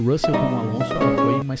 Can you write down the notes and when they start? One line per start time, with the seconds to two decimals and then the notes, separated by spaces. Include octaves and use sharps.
0.24 E5
0.33 B2 G3 D#4 D#5
0.80 E5
0.91 D#5
1.01 A#2 G#3 C#4 C#5
1.18 C#4 C#5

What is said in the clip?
Russell com o Alonso ela foi mais